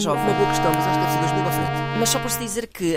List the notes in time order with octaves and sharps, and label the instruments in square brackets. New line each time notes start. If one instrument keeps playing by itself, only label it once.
[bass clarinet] C#3 [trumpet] A#3 [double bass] D#4 [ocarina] F#5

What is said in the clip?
jovem. uma boa questão, mas acho que deve ser 2000 para a frente. Mas só por se dizer que